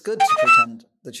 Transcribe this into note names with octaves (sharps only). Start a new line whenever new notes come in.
G5
D#6
D#5
E6